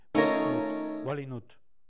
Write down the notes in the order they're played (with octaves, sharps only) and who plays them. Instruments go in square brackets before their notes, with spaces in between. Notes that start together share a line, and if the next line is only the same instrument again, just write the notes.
[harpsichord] A3 C#5 [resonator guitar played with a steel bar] C#4 F4 A#4 [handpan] D#4